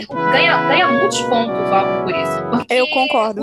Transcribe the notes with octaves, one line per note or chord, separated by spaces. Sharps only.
C#3 E3 B3 E4 B4
B4
C#2 B2 A#3 C#5
B4
C#2 B2 F#3 C#4 E4 D5
F#2 C#3 E3 B3 E4 E5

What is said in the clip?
que ganha, ganha muitos pontos o álbum por isso. Porque Eu concordo.